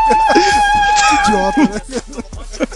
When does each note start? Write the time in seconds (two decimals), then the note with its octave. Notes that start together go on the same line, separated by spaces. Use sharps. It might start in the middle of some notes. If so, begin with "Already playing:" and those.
Already playing: A5
0.27 G#5